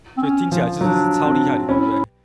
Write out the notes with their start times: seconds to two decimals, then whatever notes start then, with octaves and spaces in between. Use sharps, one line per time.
0.17 C4
0.23 C#4
0.52 F3
0.81 F#3 D4
1.25 C4
1.69 C#4 E4